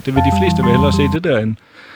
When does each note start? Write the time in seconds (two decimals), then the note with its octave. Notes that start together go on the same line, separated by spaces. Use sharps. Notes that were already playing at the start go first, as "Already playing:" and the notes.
0.16 F2 F5 A5
0.32 G3
0.47 E3
0.63 G3 A5 C6
0.79 F2
0.94 G3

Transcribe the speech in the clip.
Det vil de fleste vil hellere se det der end.